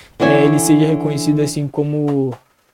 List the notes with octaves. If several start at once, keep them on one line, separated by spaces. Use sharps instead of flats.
D3 E3 C#4 C#5 E5 G#5